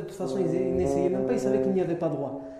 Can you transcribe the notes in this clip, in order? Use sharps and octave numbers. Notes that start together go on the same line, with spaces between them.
C3
C#3
C3
C3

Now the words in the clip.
toute façon, ils, n'essayaient même pas, ils savaient qu'il n'y avait pas droit.